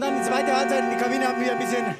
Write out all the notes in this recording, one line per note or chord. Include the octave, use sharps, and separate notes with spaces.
A#3 F#4 G4 G5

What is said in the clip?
dann die zweite Halbzeit in die Kabine haben wir ein bisschen